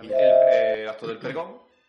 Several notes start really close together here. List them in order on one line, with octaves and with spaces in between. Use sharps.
C5 E5 D#5